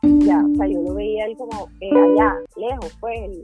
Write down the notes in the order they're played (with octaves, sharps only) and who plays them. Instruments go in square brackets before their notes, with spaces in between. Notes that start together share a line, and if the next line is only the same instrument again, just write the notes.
[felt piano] D4
[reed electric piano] D4 B4